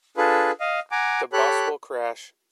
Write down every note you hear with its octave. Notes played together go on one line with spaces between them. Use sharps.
D4 F4 G#4 A4 B4
D#5 F5
F#5 G#5 A#5 D6
G4 A4 C#5 B5 F#6